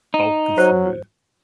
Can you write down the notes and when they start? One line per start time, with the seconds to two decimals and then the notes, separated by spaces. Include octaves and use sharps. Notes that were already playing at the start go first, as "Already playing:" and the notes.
0.14 D#4
0.58 F#3 C5